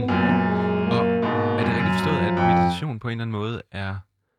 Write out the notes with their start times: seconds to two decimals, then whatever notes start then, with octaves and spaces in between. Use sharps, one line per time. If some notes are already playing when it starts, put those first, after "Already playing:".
Already playing: B3
0.08 F#2 A#2
0.47 G#3
0.85 A#3
1.22 G#2 B2 A#3
1.61 F#2 A#2
1.80 F#2
1.99 F#2 F3
2.37 F2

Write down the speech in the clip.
videre. Mm. Ikke? Og er det rigtigt forstået, at meditation på en eller anden måde er